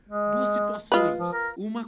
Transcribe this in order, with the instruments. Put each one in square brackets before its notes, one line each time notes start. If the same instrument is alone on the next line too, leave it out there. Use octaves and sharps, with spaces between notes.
[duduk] G#3
[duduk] G#3 [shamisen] F4 B4
[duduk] F3
A#4